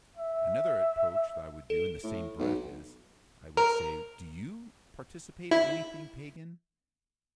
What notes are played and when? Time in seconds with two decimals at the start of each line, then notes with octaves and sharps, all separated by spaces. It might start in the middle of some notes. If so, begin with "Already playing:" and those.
0.17 E5
1.70 A4
2.03 A2
2.39 B1
3.57 A#4
5.51 E4